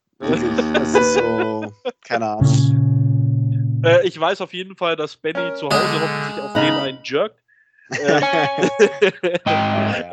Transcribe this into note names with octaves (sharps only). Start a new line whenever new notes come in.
D#2
B4
A#2 C#3 C#4
C#4 A#4
B1 D3 G#3 G#4
C#3 B3 D#4 F#5 B5
C#5 G#5
G#2 D#5 G5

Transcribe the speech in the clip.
wirklich. Es ist so, keine Ahnung. Äh, ich weiß auf jeden Fall, dass Benny zu Hause hockt und sich auf den einen jerkt. Ähm, Oh, ja.